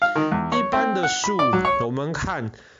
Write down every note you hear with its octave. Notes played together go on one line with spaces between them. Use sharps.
F5
D#3
E2
C#5
C4
F#5
B5
D5
F#3
C#5